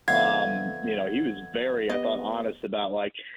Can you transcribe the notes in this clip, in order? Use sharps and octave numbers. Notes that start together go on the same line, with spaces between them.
F2 D3 B3 E5 F5 G#6
B3 G4 D#5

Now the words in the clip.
Um, you know, he was very, I thought, honest about like,